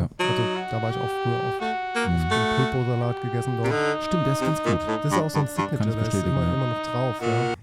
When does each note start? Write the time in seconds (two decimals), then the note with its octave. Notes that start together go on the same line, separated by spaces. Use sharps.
0.20 F#3 D#4
0.55 F#4
0.91 G4
1.61 A3 F#4
1.95 A#3
2.31 A3
3.01 G4
3.64 C3
3.71 D3 D#4
4.41 C3
4.65 A#2
4.88 A2
5.11 G2 D4
5.34 G2
5.58 G2
5.81 D#4
7.21 A#2 F#4